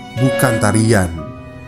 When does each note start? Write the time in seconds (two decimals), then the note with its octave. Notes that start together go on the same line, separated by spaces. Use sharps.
0.17 C#5
0.24 A#3
0.45 B3
0.85 C#4